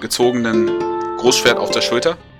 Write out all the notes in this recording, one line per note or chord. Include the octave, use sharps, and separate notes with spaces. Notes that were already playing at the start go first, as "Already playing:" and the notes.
D5
F4
A3
A4
A3
G3
C5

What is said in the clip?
gezogenen Großschwert auf der Schulter